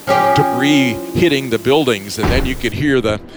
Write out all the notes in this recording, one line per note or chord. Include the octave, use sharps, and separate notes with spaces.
F3 C#4 G4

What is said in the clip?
debris hitting the buildings, and then you could hear the,